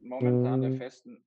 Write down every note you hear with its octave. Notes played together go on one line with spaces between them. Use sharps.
B2
C3